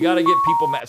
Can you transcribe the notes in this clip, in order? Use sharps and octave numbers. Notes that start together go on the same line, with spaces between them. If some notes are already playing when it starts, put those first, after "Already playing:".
E4
C#6
A#5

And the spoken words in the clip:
got to get people mad.